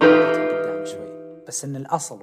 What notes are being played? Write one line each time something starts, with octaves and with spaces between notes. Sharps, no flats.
E3 D#4 F4 G4 B4